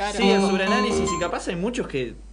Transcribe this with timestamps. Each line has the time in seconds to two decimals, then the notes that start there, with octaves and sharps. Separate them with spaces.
0.21 G3
0.67 G#3
0.91 D#2
1.07 C6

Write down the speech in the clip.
Sí, el sobreanálisis y capaz hay muchos que